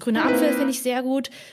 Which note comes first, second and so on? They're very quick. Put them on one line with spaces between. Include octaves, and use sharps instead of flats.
D#4 E4 C4 B4 A#3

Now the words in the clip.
Grüner Apfel finde ich sehr gut.